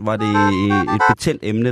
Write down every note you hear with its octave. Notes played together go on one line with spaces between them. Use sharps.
G#4
A4 C5
C6
F#4 G5
G4 A5
A4 C5 F#5 B5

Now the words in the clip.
Var det øh, et betændt emne?